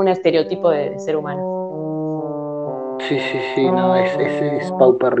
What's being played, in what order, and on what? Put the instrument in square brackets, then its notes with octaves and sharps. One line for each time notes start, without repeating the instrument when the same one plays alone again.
[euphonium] G3
F#3
D#3
D3
C3
C3
F#3
D3
F#3